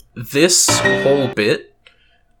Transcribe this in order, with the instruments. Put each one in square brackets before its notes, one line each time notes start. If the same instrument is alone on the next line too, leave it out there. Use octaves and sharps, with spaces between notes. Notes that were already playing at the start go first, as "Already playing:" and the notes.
[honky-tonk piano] A#1
C2 G3 A#6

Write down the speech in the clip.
this whole bit.